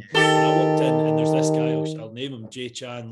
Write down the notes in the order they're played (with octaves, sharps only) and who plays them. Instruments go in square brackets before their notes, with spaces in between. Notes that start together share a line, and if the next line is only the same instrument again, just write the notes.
[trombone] D#3 [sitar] G4 A4